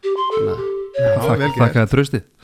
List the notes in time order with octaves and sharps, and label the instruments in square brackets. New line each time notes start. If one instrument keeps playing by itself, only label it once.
[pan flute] G4
C6
A4
G4
C#5
A#4
A#5